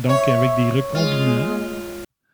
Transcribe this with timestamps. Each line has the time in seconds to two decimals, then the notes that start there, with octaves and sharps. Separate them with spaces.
0.09 C#5 E5
0.95 G#3 F4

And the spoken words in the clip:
donc avec des recombinants